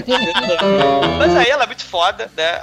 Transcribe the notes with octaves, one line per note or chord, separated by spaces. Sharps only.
A5
E5
G3
C#3
E2
F3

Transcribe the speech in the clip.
Mas aí ela é muito foda, né?